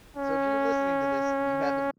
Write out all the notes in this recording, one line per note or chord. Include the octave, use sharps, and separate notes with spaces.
C#4